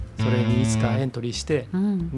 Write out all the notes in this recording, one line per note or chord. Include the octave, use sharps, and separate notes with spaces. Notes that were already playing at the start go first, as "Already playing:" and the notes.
A2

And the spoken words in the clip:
それにいつかエントリーしてうん。